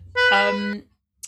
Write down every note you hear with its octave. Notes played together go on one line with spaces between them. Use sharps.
B4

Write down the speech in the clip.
Um,